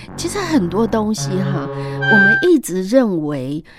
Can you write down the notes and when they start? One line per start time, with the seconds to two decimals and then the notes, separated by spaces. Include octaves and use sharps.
0.08 F#1
1.17 C#3
2.02 G5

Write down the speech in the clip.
其实很多东西哈，我们一直认为，